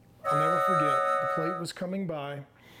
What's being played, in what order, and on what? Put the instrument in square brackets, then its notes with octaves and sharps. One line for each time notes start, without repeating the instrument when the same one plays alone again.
[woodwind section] C#5 D#5 F#5 D#6 E6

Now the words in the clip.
I'll never forget, the plate was coming by